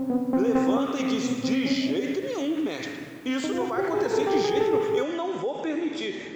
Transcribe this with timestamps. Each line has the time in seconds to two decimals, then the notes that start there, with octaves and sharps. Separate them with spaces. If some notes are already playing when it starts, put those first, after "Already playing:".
Already playing: C4 C#4
0.10 B3
0.33 C4
0.55 C4
0.77 C#4
0.99 C4
1.22 B3
1.44 C4
1.66 C#4
1.89 D4
3.44 D#4
3.53 F4
3.61 F#4
3.78 G4
3.94 G#4
4.05 A#4
4.11 A4
4.27 G4
4.44 G#4
4.61 A4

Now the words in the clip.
levanta e diz: De jeito nenhum, mestre, isso não vai acontecer de jeito nenhum, eu não vou permitir.